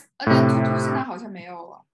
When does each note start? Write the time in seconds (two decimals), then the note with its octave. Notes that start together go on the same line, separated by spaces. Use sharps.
0.27 A2 C3